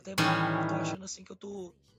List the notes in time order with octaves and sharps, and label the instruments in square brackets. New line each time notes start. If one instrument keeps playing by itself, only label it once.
[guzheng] A2 D#3 E3 G3 C#4